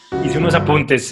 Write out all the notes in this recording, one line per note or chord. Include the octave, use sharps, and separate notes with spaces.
C#2 C#3 F3 F#4
G1 G2 D3 F3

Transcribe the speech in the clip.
hice unos apuntes.